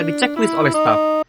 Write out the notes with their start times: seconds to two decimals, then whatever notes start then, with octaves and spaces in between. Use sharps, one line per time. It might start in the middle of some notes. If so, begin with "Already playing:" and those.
Already playing: D4
0.36 E4
0.74 D#4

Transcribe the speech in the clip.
diceklis oleh staf.